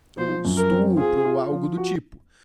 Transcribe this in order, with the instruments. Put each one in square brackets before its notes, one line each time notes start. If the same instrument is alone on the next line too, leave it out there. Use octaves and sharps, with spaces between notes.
[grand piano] F3 [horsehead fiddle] C5
[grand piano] F#2
[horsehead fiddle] A#4
[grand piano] C4
[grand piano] F4 [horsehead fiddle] G#4
[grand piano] F4
F3
F#4